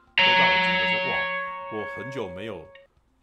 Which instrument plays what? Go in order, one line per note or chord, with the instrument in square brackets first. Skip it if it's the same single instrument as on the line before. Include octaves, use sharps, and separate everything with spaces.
[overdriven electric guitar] C#5 A#5